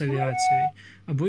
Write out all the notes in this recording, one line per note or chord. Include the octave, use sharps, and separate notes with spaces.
D4
F#4
F#5
C5
F#5